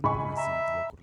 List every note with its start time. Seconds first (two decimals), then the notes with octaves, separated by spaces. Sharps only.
0.04 C#2 D#5 G#5 B5 C#6
0.37 E5 A#5